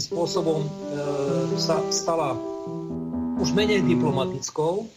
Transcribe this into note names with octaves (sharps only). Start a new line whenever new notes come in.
G3
G3
G3
D4
G4
E3
G3
G4
G4
E4
G4
E3
E2
E2
E2
E2
B2
F#3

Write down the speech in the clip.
spôsobom e, sa stala už menej diplomatickou